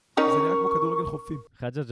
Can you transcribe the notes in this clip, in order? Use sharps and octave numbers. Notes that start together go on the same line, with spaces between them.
C#4 D#4 A#4 D#5 C#6